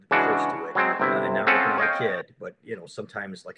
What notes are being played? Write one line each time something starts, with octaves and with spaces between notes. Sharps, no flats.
C#3 E3 G#3 D4 F#4
F#3 G#3 C4
G1 C3 E4
C4 C#4 F4 G#4 A4 F#5
C#5 D#5 F5 G5